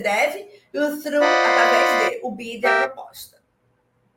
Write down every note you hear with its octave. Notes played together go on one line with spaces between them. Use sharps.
F4 C5 D5 D#5 F#5 B5
G4 A#4 E5 G5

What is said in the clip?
deve, o through, através de, o bid é a proposta.